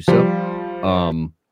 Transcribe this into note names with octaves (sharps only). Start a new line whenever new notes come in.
F3 G3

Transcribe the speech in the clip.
so. Um